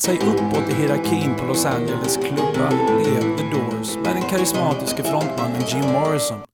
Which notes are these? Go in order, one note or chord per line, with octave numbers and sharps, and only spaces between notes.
E3 D#4
G#2 G4
G#2
E3 G4
E3
G#2
G#2
E3
E2
E2
D#3
C3
E2 G4
E2
D#3 G#4
C3
E3 A4
A2
A2
E3
E3
A2
A2
E3
E2 B4
E2 C5
E3 C#5
C3 D#5
E2 D5
E2 D#5
E3 E5
C3 F5
D3 E5
F#2
D#5
F#2
D5
D3
D3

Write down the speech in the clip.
sig uppåt i hierarkin på Los Angeles klubbar blev The Doors med den karismatiske frontmannen Jim Morrison